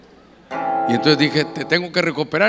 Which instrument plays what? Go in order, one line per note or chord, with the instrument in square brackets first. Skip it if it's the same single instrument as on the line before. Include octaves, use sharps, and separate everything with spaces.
[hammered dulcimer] C3 E3 C#4 A4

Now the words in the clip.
Y entonces dije, te tengo que recuperar.